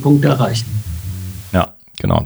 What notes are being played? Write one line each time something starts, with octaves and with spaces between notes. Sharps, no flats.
C#3
C3
A#2
G#2
F2
F#2